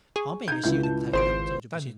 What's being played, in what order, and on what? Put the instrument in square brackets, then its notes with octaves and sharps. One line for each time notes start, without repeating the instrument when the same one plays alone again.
[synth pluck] G#4 G#5 C#6
[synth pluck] D#4 G#6 [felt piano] G6
[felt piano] C#2 E4 G6
[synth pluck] A5
[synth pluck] G#1 G#4 D7 [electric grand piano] C5 C6